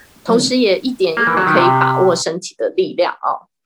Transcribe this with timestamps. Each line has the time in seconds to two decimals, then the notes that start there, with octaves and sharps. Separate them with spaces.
1.17 A#3
1.27 E3
1.37 F#3
1.47 D#3
1.57 C3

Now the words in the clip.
同时也一点一点可以把握身体的力量哦。